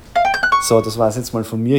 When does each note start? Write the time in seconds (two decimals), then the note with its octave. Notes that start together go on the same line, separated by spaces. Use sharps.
0.16 F5
0.25 G5
0.34 G6
0.43 F#6
0.52 C#6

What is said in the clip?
So, das war es jetzt mal von mir.